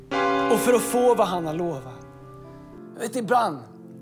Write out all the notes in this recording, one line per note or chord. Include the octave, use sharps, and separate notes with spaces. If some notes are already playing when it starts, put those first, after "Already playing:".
C#4 G4 B4 F5 G#5 C6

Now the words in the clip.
och för att få vad han har lovat. Jag vet ibland,